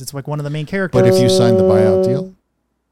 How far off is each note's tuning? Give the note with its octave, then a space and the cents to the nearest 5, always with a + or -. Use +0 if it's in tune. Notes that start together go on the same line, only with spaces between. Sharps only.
F#3 +25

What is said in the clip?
It's like one of the main characters. But if you signed the buyout deal,